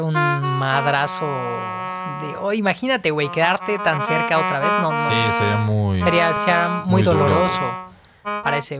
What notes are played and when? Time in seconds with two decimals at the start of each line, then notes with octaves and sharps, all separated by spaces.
0.15 F4
0.42 F#4
0.71 A#3
0.99 F#3
3.22 F3
3.40 F#3
3.60 F#3
3.78 G#3
3.91 F#3
3.98 G#3
4.07 A#3
4.34 F#3
4.62 G#3
4.89 A#3
6.02 G#3
7.14 F#3
8.25 G#3
8.44 A#3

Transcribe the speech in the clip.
un madrazo de... Oh, imagínate, güey, quedarte tan cerca otra vez. No, no. Sí, sería muy... Sería, sería muy, muy duro, doloroso para ese